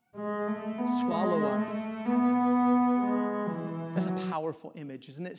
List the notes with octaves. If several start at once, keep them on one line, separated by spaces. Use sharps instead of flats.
G#3
A3
B3
G#3
A3
B3
G#3
E3
F#3